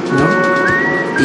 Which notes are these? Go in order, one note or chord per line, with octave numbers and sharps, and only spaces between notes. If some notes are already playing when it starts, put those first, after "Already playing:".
C#4 F#4
F#3
E4
F#3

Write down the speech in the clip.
¿no?